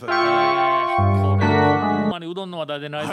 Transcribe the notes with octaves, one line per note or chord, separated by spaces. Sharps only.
F4 E5 G5 C#6
G2
D3 A3 D4 F#4 A#4 B6
G#3 A3